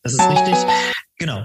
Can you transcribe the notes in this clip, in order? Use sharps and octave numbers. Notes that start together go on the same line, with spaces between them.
F#3 A5
G#5
B3 G#5
A5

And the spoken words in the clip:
Das ist richtig. Genau.